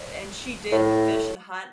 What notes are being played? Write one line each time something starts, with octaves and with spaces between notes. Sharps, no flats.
A2